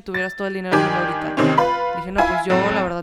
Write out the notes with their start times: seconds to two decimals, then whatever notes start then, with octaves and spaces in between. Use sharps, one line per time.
0.14 A6
0.71 G2 D#3 G4 G#5
1.37 D#2 C3 D#3 C4 C#4
1.58 F4 B4 B5
2.18 E4 F4 G#5
2.50 F2 A2 F#3